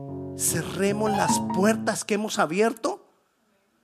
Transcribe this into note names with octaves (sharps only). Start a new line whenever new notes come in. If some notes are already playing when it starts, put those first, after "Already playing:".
Already playing: C#3
F#2
F#2
C#3
G5
G#5
A5
A2 A#5
A#5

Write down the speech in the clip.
cerremos las puertas que hemos abierto